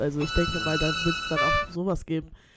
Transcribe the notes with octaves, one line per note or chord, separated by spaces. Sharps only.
E6 F#6
D5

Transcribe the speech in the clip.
Also ich denke Mhm. mal, da wird es dann auch sowas geben.